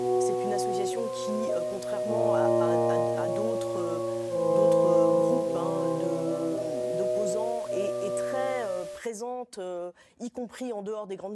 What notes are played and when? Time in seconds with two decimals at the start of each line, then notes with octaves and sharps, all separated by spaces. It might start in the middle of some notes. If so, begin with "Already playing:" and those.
Already playing: B2 F#4
0.91 B2 C5
1.48 D#5
2.04 A#2
3.16 A#2 C#5
4.29 A2 E3 C5
5.41 C3 E3 C5
5.70 C5
5.97 C#5
6.26 D5
6.54 B2 D#5
7.66 B2 D5